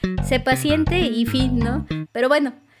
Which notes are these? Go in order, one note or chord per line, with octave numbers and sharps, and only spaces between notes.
F#3
F#1
C3
F#2
F1
A#3
G#2
G1
C#2
D#3